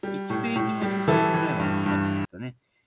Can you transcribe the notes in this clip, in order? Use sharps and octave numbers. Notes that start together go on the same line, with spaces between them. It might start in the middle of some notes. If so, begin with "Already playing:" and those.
G3
A2
A2
G3
E3 E4 A4
E3
G2
G2